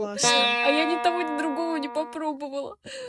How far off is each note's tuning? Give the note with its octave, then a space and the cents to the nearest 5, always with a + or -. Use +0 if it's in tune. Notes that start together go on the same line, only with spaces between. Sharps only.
A#3 +40